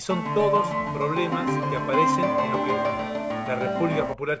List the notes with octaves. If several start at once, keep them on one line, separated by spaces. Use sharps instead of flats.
A3
D3
D3 D5
F3
A3
D3
D3 C5
A3 G4
C4 F4
D3 G4
D3 C5
A3
C4 C5
D3
A2 D5
A3 C5
D4 G4
A2 C5
A2 D5
A3
D4
A2
A2
G3
C4
A2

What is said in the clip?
son todos problemas que aparecen en lo que la República Popular